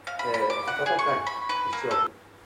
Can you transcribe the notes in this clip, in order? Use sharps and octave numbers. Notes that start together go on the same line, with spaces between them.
F5
B5
B5
D6
F#5
G#4
C#6
B5
B4
A#3
A4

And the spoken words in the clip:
えー、暖かい日曜日。